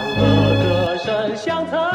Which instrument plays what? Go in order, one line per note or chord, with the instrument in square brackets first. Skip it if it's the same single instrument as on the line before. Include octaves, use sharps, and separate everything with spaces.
[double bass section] G#1 G#2 D#3 G#3 C#4